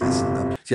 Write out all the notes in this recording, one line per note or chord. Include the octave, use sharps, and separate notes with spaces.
G1 F2 C3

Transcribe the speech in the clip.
ist. Ne? Sie